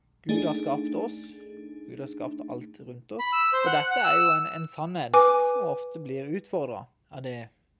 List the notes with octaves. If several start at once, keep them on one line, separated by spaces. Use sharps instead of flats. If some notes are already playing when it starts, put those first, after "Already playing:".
A3 D4 D#4 G#4
B5
E6
C5
F#5
F#5
E6
B4 G#5 D6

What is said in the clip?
Gud har skapt oss. Gud har skapt alt rundt oss. Og dette er jo en, en sannhet som ofte blir utfordra av det